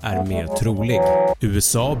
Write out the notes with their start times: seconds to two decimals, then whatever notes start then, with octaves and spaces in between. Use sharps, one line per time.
0.08 A3 B3
0.27 G3 A3
0.44 F#3 G#3
0.62 F#3 G#3
0.74 F#3 G#3
0.86 E3 F#3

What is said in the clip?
är mer trolig. USA